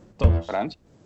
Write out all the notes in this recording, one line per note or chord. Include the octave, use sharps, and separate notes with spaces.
E2